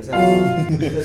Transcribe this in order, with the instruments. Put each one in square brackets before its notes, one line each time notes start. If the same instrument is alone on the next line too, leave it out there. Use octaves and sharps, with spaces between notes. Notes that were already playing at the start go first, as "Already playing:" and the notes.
[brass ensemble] E2 B2 F#3 [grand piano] F4 F5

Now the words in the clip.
O sea, de